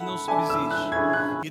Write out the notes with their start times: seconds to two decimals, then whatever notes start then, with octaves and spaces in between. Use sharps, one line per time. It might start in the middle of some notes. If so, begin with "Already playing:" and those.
Already playing: E4 A4 E5 F#5
0.28 D4 A4 E5 G#5
0.50 E6
0.70 F#6
0.92 C#4 E4 G#4 G#6
1.13 F#6